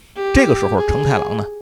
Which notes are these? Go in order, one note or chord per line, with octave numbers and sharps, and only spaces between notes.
G4
G#4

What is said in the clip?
这个时候，成太郎呢